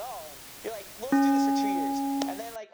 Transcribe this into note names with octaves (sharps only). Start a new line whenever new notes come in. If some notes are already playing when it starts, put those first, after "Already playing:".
C#4